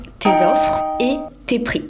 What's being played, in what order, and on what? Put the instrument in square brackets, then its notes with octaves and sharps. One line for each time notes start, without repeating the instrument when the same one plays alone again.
[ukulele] D#4 G5